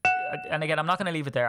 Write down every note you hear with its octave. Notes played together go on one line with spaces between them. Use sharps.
F#5 E7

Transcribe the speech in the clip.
uh, And again, I'm not going to leave it there.